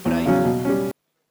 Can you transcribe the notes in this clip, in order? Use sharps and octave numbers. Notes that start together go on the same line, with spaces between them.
E2
C#3 F#3 C#4
B2
G3 C#4